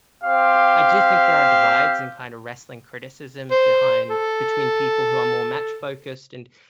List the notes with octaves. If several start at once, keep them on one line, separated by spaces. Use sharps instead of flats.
C4 G4 C5 F5
C5
A4